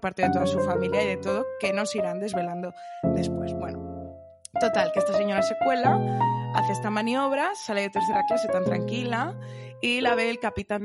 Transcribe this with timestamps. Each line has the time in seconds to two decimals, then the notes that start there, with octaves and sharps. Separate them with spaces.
0.23 F#2 D3 G3 F#5
0.40 C#5
0.57 C5
0.75 A#4
0.92 B4
1.27 C5
1.64 D5
1.98 D#5
2.33 F5
3.03 F2 C#3 F3 A3 E5
4.56 F5
4.62 E5
4.73 E5
4.79 D#5
4.97 D5
5.14 D#5
5.38 E5
5.61 F5
5.84 B2 G#3 G5
6.20 A#5
6.55 A5
7.96 A5
8.13 G#5
8.31 E5
8.49 C#5
8.65 B2 G#3 C5
10.02 A#4
10.06 B4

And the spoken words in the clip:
parte de toda su familia y de todo que nos irán desvelando después. Bueno, total, que esta señora se cuela hace esta maniobra, sale de tercera clase tan tranquila y la ve el capitán